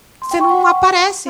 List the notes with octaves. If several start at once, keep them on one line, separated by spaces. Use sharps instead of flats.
C6
G5
C#6
F#5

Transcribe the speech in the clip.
você não aparece.